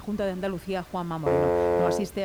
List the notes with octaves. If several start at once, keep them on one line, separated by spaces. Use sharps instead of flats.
F2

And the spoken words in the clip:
Junta de Andalucía, Juanma Moreno. No asiste